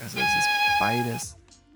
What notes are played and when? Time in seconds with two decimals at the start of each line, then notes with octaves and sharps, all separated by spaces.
0.17 G#5